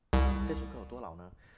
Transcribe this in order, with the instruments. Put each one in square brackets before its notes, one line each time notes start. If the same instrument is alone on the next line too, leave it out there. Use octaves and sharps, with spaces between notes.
[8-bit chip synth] C2